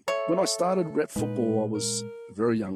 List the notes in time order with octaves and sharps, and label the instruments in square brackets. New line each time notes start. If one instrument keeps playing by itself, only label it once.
[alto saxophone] A4 [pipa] C#5 [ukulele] E5
[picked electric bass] A#2 G#3 [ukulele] D#4 [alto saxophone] B4
[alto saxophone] A#4